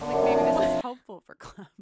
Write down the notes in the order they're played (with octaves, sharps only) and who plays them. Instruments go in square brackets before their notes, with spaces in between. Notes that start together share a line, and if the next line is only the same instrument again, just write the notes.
[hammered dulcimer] D3
F#2
C3
F3